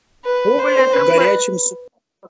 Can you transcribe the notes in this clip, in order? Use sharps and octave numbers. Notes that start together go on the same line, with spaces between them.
B4
C5
B4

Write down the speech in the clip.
По более горячим супам.